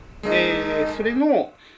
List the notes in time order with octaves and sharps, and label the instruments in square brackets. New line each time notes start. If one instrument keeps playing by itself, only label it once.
[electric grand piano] G#3 A#3 D#5 [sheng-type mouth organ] D#4 A4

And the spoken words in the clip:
でそれの、